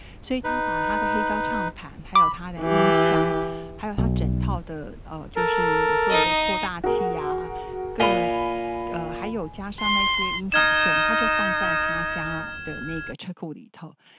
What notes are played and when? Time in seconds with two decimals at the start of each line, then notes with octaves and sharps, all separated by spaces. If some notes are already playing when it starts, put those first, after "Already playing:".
0.44 D#4 B4
2.15 B5 D6
2.62 E3 G4
3.98 B1
5.36 A4 A#4
6.10 D#4 D#5
6.84 F#4 G#4 A#4
8.00 A#2 A#4 D#5 G#5 B5
9.80 C6
10.52 D#4 F6 G#6 E7